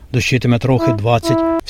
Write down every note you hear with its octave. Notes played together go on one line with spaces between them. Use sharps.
E4
E4